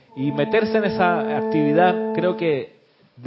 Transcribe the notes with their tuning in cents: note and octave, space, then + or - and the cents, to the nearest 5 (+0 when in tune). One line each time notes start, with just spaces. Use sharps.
A3 +0 A#4 +0 A5 +0